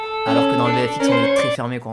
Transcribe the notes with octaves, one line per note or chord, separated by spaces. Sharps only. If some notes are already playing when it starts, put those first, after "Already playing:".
Already playing: A4
C#4
D4
C#4 A#4
B4
C5
C#5
D5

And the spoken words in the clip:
Alors que dans le VFX, on est très fermé, quoi.